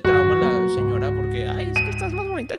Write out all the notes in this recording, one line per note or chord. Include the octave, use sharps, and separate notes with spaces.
D1 G#1 F#2 F#4
F#3 A#3 B3
C#2 G#2
D#7